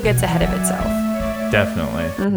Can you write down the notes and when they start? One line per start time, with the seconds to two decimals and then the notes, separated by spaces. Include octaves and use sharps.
0.03 B2 G#5
0.16 F#3 F#5
0.28 E3 D5
0.41 F#3 E5
0.80 A3 E5
1.13 C#5
1.19 A3 D5
1.96 C#5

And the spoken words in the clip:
gets ahead of itself. definitely. Mm-hmm.